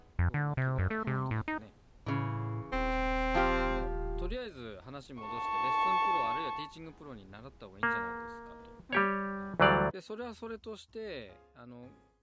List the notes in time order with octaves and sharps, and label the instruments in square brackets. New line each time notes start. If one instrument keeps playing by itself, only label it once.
[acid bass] F2
D3
C3
F#2
A3
C3
A2
D#4
[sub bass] A2 [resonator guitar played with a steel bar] C#3 E3
[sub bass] D#1 [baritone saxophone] C4
[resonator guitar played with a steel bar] F3 F4 G4
[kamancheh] A5 C#6
[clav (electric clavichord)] A#3
G3 G4 C#5
D2 E3 F#3 G3 D5 F5